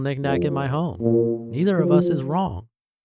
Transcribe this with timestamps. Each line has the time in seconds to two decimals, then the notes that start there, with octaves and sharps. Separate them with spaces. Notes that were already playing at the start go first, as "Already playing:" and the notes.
0.24 F2
1.00 A#2
1.79 F3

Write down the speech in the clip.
knickknack in my home. Neither of us is wrong.